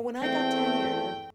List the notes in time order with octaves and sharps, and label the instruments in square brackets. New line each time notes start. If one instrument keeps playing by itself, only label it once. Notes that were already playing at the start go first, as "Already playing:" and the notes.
[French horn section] E2 A3 [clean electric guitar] C4 [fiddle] G5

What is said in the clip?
when I got tenure,